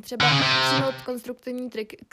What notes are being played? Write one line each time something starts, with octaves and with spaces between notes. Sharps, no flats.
D3
C#3
C3